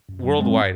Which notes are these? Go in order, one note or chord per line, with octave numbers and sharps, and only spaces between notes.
F#2
F#3
G#3 C4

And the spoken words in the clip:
worldwide.